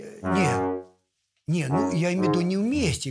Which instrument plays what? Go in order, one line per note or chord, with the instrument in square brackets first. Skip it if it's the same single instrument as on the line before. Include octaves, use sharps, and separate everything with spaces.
[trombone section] F#2
F#2
G#2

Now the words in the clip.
не, не, ну, я имею в виду не вместе.